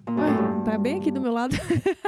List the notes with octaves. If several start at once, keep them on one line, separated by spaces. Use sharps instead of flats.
A#2
F#2
A2
G2